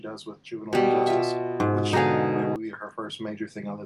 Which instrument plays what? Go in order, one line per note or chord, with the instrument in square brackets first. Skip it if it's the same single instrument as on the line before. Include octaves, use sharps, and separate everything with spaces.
[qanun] B2 G3
F4 E5
[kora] G#2
[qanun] B2 D3 F5 [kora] D#4 G#4